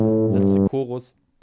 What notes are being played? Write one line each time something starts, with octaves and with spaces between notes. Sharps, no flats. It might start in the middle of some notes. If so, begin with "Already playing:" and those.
Already playing: A2
G2